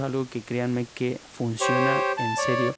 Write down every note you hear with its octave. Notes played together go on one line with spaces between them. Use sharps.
G4 C5 C#5
A5
C#5 D5